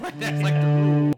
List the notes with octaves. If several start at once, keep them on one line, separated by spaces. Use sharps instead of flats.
D3